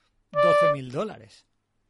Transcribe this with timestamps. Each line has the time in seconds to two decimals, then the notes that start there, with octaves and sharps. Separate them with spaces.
0.36 D5